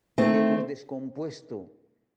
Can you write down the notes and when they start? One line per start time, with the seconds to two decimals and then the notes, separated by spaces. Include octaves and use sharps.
0.18 D#3 A3 C4